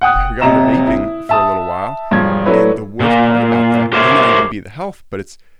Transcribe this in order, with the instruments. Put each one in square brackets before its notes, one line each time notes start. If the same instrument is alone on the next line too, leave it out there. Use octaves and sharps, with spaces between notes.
[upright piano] F#5 G5 D#6 F#6
D#1 C3 D#5 E5 A#5 E7
E4
E5 A5 D#6
E1 G2 F3 G#6
F#3 A3 D4 E4 B4 C#5
[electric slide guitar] A#2
G4 A#4 C5 C#5 E5